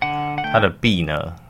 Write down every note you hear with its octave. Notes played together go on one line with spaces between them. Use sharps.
D3 F#5
F#5
A3 G5